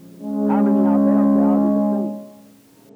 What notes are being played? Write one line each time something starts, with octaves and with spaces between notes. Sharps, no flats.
G#3 C#4